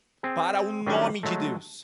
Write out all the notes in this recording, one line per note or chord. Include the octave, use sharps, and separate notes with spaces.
C4 G#4
D#3 F#3 G3 C#4 D4
F#3 G#3 A3